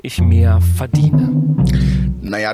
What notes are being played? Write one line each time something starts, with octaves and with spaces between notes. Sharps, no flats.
F2
D3 D#3
D3 D#3 B3 C4
B1 C#3 F3 F#3